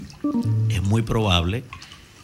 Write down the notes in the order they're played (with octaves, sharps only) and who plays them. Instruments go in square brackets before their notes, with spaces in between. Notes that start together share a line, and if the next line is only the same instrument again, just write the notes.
[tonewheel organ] D4
A#3
A2